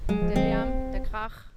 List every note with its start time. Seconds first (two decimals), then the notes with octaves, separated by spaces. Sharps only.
0.09 F#3 G#3
0.22 F3
0.34 D#3 F#3 C4